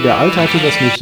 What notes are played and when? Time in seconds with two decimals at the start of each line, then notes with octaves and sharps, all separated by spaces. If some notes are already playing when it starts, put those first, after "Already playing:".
Already playing: E3
0.37 A3
0.46 G3
0.54 F3
0.63 G3